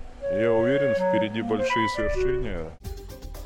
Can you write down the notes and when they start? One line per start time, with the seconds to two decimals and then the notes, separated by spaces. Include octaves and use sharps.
0.22 C#5
0.98 F#3
1.37 A#3
1.58 C5
1.70 B5
1.95 D5
2.16 F#4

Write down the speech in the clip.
Я уверен, впереди большие свершения.